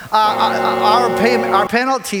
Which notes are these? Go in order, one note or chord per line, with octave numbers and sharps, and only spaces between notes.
A#2 F#3 C4 F#4